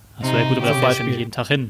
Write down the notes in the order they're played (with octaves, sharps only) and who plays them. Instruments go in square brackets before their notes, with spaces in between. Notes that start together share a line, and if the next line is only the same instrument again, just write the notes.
[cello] C3 [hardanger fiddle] D#4
[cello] C#3 [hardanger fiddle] G4